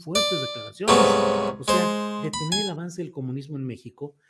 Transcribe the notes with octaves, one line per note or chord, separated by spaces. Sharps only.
D5
C2 G#2 C#3 F#3 A3 B3
G#3 C5
B5
G#5